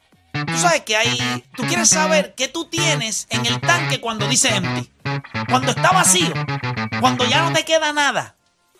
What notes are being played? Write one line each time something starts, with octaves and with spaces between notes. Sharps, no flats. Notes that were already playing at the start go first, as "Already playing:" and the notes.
D3
E3
B2
B2
C#3
A3
F#3
D3
B2
B2
C#3
B2
C#3
C#3
B2
B2
C#3
A2
B2
C#3
D3
E3
F#3
E3
D3
C#3
B2
A2
A2
B2
A2
C#3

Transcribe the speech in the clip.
tú sabes que hay. Tú quieres saber qué tú tienes en el tanque cuando dice empty. Cuando está vacío. Cuando ya no te queda nada.